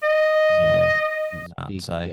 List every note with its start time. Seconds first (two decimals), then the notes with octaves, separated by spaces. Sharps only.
0.03 D#5